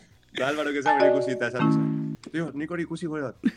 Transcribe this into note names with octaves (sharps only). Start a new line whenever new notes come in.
G#5 A5 A6
F#4 D5 D#5
D#3 A3 C#4 E4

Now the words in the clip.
Da Alvaro esaten ikusi eta esaten zen. Tio, nik hori ikusi gora.